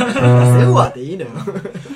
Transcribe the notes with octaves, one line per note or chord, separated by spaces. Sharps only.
B2